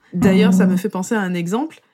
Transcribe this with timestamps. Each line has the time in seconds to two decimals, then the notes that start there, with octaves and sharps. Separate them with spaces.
0.22 F#3 G#3 B3